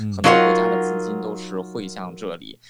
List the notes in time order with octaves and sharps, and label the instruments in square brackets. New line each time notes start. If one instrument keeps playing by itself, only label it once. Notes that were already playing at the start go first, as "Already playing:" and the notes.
[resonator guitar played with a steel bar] F#3 D#4 F4 A#4 D5 F#5